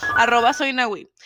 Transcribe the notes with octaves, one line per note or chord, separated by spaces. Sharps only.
G#6
D6
F#6